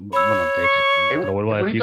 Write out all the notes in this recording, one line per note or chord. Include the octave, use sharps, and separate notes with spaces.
C#5 B5 E6
C#6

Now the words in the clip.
bueno, te, dije, te es, lo vuelvo a decir.